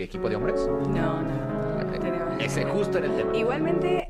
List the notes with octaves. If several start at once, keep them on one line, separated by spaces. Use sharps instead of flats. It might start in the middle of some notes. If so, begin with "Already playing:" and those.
F#3
A3 C#4
C#3
G#3 D#4
C3
D#3 G#3
F#3
C4 E4
C#3
G#3 C#4
F#3
A3 C4 E4
D#3
F#3 A3 C#4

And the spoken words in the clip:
equipo de hombres? No, no, no. Eh, Tenemos- Ese justo era el tema. Igualmente,